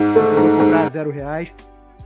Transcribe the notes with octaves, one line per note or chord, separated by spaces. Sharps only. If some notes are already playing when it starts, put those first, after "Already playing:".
Already playing: G#2
A3
G#2
G#2